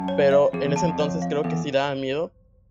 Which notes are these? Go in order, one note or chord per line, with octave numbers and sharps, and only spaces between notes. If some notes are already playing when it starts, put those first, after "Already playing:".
Already playing: F#2 A5
C#5
E5
F2 G#4
E2
E2 A5
F2
C#5
F5
E2 A4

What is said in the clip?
Pero en ese entonces creo que sí daba miedo.